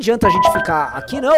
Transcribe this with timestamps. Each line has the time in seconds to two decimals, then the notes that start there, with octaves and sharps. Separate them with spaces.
0.25 B5
0.35 B5
0.45 E5
0.55 G6